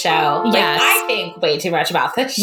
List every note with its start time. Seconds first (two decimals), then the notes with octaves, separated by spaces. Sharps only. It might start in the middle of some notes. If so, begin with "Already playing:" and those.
0.08 F4 A4